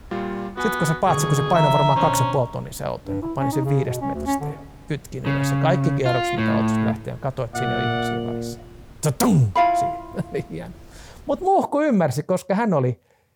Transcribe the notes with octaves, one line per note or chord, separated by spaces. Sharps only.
A#2 G3 F4
B3 F#4 G#5
C2 B2 D3 D#3 G#4 C#6
D#3 F3 E5 A#5
B2 C#4 D4 C5
G2
E4
C#4
D#4
C#3
B2
C#4
D2
C#4
D3
C#3
F4
A2
A#2 D5 E5 F#5
E4 F4 F5 B5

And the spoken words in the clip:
sitten kun se paatsi, kun se painoi varmaan kaksi ja puoli tonnia se auto, niin mä panin sen viidestä metristä ja kytkin ylös. Ja kaikki kierrokset, mitä autosta lähtee, ja katsoin, että siinä on ihmisiä välissä. Tung! Siihen oli hieno. Mutta muhku ymmärsi, koska hän oli